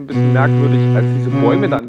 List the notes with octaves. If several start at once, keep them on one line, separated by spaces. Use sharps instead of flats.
B2
C#3